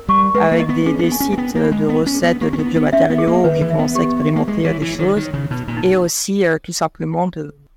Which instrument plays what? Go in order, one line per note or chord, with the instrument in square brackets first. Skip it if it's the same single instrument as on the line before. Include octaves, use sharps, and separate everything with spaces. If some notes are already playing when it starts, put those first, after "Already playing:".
Already playing: [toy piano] A#4
[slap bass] G3 [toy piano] C#6
[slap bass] G#3 [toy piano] B4
[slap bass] A#3
[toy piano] D#5
[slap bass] B3
[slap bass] C#4 [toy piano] G#4
[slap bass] C#4
B3
[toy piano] G#5
[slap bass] C#4
A#3
[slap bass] B3 [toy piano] G5
[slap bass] A#3
[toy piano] B5
[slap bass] G#3
[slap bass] B3 [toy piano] D#5
[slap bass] C#4
[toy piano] G#4
[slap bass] B3
[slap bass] A#3 [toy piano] G4
[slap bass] C#4
B3
[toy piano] E4
[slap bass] B3
[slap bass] C#4 [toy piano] E5
[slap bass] B3
[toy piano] G#4
[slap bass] A#3
[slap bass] D#3 [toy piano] B4
[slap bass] E3
[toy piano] E5
[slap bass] B3
[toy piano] G4
G4
[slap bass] A#3
[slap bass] G#3 [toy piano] G#4
[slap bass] E3
[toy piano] C#5
[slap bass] E3
[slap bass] D#3 [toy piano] C#5
[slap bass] D#3
[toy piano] C#5
[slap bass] C#3
[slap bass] B2 [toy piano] D#4
[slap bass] A#2
[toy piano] D#4